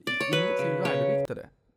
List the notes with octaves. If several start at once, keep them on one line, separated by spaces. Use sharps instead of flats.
D5
C#5
F#3 B4
C#3
C#3 C#5